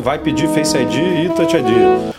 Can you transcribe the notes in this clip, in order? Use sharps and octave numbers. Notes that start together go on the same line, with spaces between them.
E3 G#3 B3 D#4
E4
A2 E3 B3 F#4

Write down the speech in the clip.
vai pedir Face ID e Touch ID.